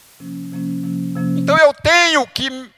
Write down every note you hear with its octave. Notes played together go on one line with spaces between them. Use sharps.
C3 F3 A#3 C#4
C3 F3 A#3 C#4
C3 F3 A#3 C#4
C3 F3 A#3 C#4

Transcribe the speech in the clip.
Então eu tenho que